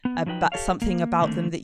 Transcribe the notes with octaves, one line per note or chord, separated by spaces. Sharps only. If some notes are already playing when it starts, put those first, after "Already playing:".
B3
F3 F#3 D#4 B4 G5
G4 A4 C#5 F5
A#3
D3 D#3 F#3 A3 A#3 C4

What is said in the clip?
about something about them that